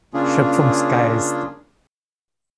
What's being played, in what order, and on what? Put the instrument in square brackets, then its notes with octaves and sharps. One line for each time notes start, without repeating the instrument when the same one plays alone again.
[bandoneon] C#3 A#3 C#4 D4 F4 G#4